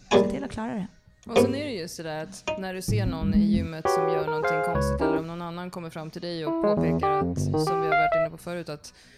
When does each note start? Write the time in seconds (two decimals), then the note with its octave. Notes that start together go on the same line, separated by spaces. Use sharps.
0.11 D#2 G3 G#3 E4 G#5
1.36 D#2 G#2 B3
2.48 D#4
2.88 A2
3.05 C4
3.21 G2
3.34 G#3
3.54 F2
3.85 F#4 G4 B4 C#5
4.27 A#4
4.43 G#4 C5 F5 G#5
4.74 C#2 B4 C#5
5.00 C#4 D#4 E4 G4 A#4
6.47 E4
6.63 G#3
6.77 E2
7.03 G4
7.21 F2
7.36 G1
7.54 D#3
7.67 G4
7.92 F5
8.12 E5